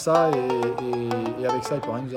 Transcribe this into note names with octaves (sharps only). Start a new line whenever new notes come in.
C4
B3
A#4
A#3
G#5
G#5
B3
D#4
A4
A3
D4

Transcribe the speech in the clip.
ça et, et avec ça, il peut rien nous